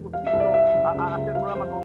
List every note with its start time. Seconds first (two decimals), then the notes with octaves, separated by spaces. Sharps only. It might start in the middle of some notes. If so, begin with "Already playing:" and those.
Already playing: E1
0.13 G3 F5
0.27 E5
0.33 C2
0.40 D5
0.54 G3 E5
0.74 F#1
0.95 C#2
1.15 C#2
1.35 G3 F5
1.55 F2 C5